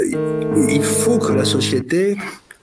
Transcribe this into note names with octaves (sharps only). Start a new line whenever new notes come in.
D#3 A3
G#2
D#3
G#2